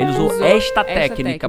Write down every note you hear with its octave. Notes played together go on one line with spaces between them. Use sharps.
F#4
G#4
A#4
C5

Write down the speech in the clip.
Ele usou, Usou esta esta técnica técnica.